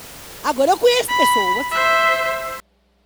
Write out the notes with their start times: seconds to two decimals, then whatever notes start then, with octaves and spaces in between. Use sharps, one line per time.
1.08 B5
1.71 C5 E5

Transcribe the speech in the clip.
Agora eu conheço pessoas